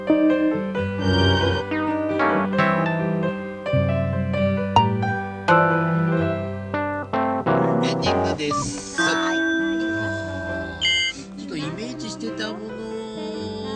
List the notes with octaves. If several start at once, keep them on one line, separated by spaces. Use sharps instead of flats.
D#4
C2 F#2 C#4 F4 A#4 G6
D#4
A3 A#3 C#4
E3 C4 C#5 E5
A5
F#2 C3
A2 A#5
E3 F3 E6 F#6
D4
A3 C4
C3 E3 F#3 A#3
F#2 G#3 G5
D5
E4 G6
C7 F#7 G7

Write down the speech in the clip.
ンディングです。はい。ちょっとイメージしてたもの